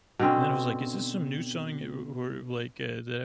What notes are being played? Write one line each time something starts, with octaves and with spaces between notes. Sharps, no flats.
B2 D3 C4 C#4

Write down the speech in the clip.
and then I was like, "Is this some new song, or like uh, that I